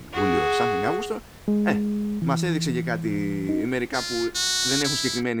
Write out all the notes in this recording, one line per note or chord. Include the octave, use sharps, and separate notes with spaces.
F#4 G#4
G#3
E3
D#4
F4
F#4
E4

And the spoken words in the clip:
Ιούλιο, something Αύγουστο». Ε, μας έδειξε και κάτι μερικά που δεν έχουν συγκεκριμένη